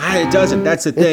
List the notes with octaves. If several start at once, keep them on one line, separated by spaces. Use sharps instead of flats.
E2
C3
G3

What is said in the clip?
Ah, it doesn't. That's the It thing.